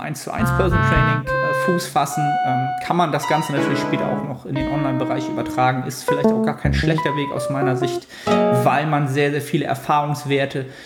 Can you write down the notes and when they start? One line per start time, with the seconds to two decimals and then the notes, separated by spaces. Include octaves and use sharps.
0.39 C2 F3
0.71 G2 C3 A3
0.96 B2 F#3
1.27 C#3 C5
2.14 F#5
3.23 A#5 B5
3.56 D3 G#3 C#4 E4 B4
4.56 D#4
6.08 B4
6.24 A3
6.65 C#2
6.83 D#3
6.98 B5
7.37 D5
7.62 F#4
7.82 F4
8.27 F#3 A#3 G#4 D#5 E5